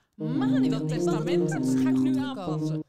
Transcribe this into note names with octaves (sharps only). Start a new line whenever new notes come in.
D#3
C3
C3
D#3
D#3
F3
D#3
F3
D#3
C3
D#3
D#3